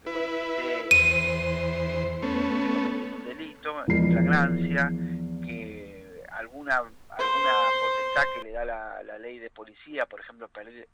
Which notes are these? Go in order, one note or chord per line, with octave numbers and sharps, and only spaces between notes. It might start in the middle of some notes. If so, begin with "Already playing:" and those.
E4 B4
E2 C5 D#7
A3 B3 C#4
E2 F3 G#3 A#4 C7
C5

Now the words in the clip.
Que bueno, que esté, que, que esté cometiendo un delito, en flagrancia, que alguna alguna potestad que le da la, la ley de policía, por ejemplo, pedir,